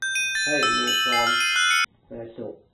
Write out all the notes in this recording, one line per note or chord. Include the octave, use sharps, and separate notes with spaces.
G6
D#7
A6
E6
F#7
C7
F6
D#7
F#6
C#7